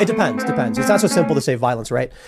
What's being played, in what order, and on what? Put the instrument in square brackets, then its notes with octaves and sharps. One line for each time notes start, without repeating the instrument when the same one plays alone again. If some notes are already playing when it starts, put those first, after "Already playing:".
Already playing: [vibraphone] C4
[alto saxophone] A3 [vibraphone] B3
[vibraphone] A3
[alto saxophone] C4
[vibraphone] A3 [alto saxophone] B3
[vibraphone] G#3 [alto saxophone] C4
[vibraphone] A3 [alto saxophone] C#4